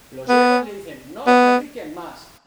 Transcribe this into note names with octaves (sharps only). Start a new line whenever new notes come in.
B3
B3